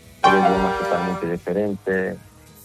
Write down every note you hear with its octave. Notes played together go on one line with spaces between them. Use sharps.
G3 G5 G#5 C6 C#6
A#4 F5 F#5